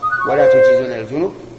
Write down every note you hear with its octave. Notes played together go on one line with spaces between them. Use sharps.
D#6
F#6
C#6
F#5
C5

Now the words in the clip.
ولا تجيزون للجنوب؟